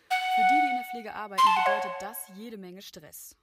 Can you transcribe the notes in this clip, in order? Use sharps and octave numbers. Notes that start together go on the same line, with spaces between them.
F#5
C6
A5
F#5
C#5